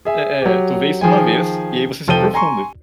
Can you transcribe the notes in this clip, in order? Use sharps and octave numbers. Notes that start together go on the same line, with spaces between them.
G#4 E5 G#5
F#3 G4
D#3 F3 G#4 G5 G#5
F1 F3 A4 G5 D#7 G7
G#5 A#5 C6 C#6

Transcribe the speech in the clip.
É, é, tu vê isso uma vez e aí você se aprofunda.